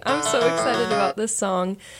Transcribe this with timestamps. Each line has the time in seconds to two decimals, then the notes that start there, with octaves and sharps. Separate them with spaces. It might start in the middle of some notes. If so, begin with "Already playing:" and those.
0.08 D3
0.26 A3
0.41 E3
0.58 A2
0.74 F#3
0.91 C#3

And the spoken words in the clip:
I'm so excited about this song.